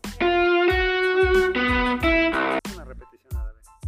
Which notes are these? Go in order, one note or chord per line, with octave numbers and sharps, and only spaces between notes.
F4
F#4
B3
E4
C2